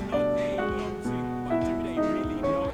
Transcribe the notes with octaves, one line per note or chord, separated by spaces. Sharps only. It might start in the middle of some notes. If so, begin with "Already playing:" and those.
Already playing: B2 G3 A3 A4
B2 D4 D5
G#3 F#4 F#5
B2
B2 E4 E5
G#3 D#4 D#5
E2 C#4 C#5